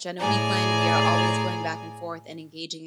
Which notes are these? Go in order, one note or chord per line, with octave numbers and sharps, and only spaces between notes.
A2 G#4 D5 G#5 A#5